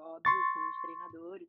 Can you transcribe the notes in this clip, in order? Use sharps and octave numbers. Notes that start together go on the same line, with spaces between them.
C6 C#6 A6